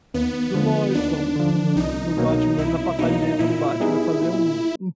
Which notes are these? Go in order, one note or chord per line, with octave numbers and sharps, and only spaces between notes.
D#2 B3
D3 F3
D#2 D4
D3 F3
C2 D#4
B2 F#3 A#3
C2 E4
B2 F#3 A#3 D#4
A#2 E4
G3 B3 D#4 G#4
A#2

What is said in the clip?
do Morrison no, no, no Batman, na passagem dele pelo Batman, é fazer um, um